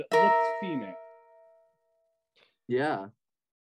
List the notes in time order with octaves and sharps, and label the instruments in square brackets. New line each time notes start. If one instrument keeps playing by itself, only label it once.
[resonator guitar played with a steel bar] A#4 E5